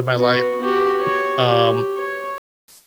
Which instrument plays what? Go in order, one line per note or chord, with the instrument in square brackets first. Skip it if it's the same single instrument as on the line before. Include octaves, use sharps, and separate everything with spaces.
[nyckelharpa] B3 F#4
F#4 G4
C#5
G4
C#5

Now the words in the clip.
in my life. Um,